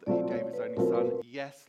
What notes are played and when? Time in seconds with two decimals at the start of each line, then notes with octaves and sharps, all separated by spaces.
0.06 B2 F#3 A3 C4 F4 D5
0.31 C#5
0.53 B4
0.77 B2 F#3 A3 C4 F4 A#4
0.95 B4